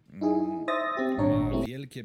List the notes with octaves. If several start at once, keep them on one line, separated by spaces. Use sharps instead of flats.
D#4 E4 G#4
C5 E5 D#6 A6 A#6
C4 G4
G#1 A#2 D4 C#5 A#5
G3 A3 C4 E4